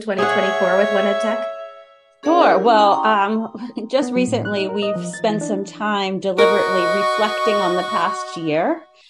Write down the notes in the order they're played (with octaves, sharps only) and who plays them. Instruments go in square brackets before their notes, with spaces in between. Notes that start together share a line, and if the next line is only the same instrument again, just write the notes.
[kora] G#4 F#5 [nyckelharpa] C#5 [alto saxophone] E5
[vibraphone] C#4 G#4 A#4 C#5 D5 F#5
E4 G4 A#4
C#4 D#4
G5 A#5 C#6
G5 C6 D#6
[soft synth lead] B3
F#3
A2
F#6
D#4
A#4
D#5
F3
A6
E3
D4
[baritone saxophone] F#4 [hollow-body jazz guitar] A#4 [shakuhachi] D#5 [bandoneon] C#6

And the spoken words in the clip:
2024 with One Ed Tech? Sure. Well, um, just recently we've spent some time deliberately reflecting on the past year,